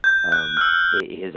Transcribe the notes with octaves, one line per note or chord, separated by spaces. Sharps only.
G6
F#6
F6
E6